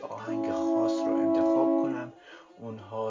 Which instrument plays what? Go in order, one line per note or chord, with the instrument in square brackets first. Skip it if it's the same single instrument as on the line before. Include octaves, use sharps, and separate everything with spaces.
[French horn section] C#4 E4